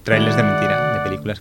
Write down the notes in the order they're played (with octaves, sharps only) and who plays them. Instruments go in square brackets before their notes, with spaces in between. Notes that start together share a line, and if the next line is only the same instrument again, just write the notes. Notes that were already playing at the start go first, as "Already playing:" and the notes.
[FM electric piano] D#3 F#4 [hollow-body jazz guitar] G#3 E4 [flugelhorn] D5 [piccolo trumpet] F#5
[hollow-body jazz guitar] D2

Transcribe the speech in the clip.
trailers de mentira, de películas